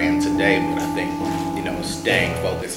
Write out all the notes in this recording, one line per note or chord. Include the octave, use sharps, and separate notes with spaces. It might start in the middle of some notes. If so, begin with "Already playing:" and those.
Already playing: E2 B2 D4
F#2 E3
F#2 E3
E2 B2 B3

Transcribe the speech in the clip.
am today. But I think you know staying focused